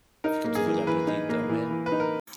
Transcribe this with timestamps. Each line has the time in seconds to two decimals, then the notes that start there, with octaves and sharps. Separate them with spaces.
0.24 D#4 A#4
0.45 A#3
0.55 G#4
0.66 E3
0.87 E3 B4
1.07 D#4
1.29 A#3
1.49 E3
1.71 E3
1.86 B4
1.92 D#4
2.00 A#4